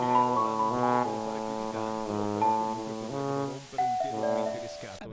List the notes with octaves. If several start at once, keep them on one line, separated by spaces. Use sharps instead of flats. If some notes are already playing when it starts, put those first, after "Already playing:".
Already playing: B2 A5
A5
B5
A2 C#6
B5
B2
G#5
A2
A2
G#2
A2 A5
A2
C#3
F#5
E5
A2
D5
E5